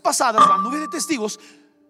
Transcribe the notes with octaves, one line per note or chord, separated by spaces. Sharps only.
D6